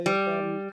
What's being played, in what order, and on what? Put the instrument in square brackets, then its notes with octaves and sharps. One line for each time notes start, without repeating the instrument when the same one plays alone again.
[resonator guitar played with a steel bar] G3